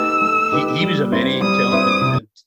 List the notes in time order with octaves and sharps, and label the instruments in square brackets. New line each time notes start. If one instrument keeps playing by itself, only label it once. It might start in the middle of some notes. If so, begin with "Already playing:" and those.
Already playing: [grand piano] A3 D#4 G4 B4 [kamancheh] E6
[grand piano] A3
D#4 G4 B4
G3
C4 E4 B4 E5
[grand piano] G3 [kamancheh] D#6
[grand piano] C4 E4 B4 E5
C3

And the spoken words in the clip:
he, he was a very intelligent kid,